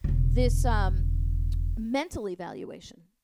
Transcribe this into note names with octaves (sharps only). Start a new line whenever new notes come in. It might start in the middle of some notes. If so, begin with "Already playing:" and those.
E1 C#3